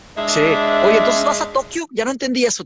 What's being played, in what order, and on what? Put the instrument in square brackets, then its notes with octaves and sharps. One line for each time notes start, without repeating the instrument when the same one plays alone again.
[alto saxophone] G#3 [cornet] D4 [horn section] E5